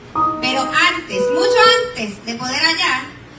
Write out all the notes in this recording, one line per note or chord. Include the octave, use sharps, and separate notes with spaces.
D#4 D#6
B4